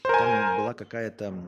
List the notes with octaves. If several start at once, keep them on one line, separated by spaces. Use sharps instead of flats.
A#4 C5 G#5